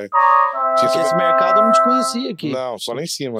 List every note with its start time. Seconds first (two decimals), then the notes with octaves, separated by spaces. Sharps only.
0.14 C#5 D5 A#5 B5 D#6
0.55 C4 E5